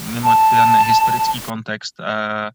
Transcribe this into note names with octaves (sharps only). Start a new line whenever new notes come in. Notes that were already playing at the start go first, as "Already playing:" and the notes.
A5